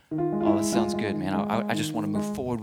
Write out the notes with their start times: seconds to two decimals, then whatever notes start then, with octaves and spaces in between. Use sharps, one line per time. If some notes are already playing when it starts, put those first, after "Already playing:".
0.11 D#3
0.18 F4
0.32 G#3
0.40 F4
0.46 E4
0.53 G#3
0.72 G#3 F4
0.94 G#3
1.13 D#3
1.34 G#3
1.53 G#3
1.74 D#3
1.95 D#3
2.15 G#3